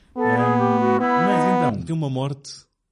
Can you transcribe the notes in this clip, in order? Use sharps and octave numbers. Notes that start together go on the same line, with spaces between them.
B3 A4
G#4
G4
F#4
B3 E4
D#4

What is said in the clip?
Ahm, mas então, tem uma morte